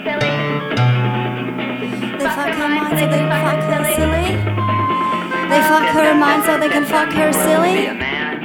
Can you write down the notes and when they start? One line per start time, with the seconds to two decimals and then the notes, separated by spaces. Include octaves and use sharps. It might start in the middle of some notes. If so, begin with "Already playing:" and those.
0.21 D3
0.77 B2
2.92 D#3 D#5
3.98 D#2
4.29 G#2
4.57 C6
5.31 C5
5.50 D#4
5.80 A#4
6.05 F4
6.25 G#4
6.43 E5
6.65 D5
7.16 F#3 G#3 C4 D#4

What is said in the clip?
silly. They fuck, fuck her mind so they can fuck her silly. They fuck her mind so they can fuck her silly.